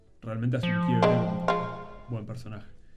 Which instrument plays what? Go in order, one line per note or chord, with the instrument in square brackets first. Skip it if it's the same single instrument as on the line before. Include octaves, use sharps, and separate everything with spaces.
[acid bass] F3
[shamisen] G#3 C4 D4
G#3 F4